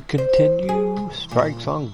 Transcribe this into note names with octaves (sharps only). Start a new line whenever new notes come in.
C5
G#4
A#2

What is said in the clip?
continue strikes on